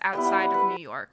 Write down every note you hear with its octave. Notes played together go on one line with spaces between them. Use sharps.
G3 B3 E4 G5
F#5
B4